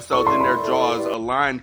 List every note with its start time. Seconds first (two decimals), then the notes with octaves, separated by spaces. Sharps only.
0.12 E4 A4 D5 C#6
0.27 C6
0.41 B5
0.54 E4 A4 D5
0.96 E4 G4 B4 D5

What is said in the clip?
so then their jaws aligned